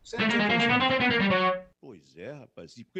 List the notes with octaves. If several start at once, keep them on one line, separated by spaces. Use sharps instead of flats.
A3
A#3
G#3
A#3
A#3
B3
C4
C4
B3
A#3
G3
F#3